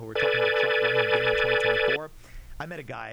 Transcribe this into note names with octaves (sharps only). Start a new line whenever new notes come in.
A4 B4 D5 G#5